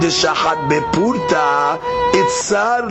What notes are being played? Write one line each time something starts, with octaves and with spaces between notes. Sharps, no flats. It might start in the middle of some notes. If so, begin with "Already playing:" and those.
Already playing: F#4
A#4
B4
B4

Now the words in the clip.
de shachat bepurta itzar